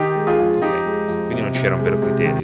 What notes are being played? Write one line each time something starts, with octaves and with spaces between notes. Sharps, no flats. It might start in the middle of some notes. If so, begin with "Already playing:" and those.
Already playing: D#3 D#4 G4
G#3
F4 G#4
F2
F2 D#4 G4
G#3
F2
C3
C3
G#3
C3
D#3